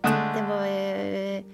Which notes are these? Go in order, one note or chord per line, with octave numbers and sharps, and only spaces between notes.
D3 G#3 A3 A5 D#6 F#6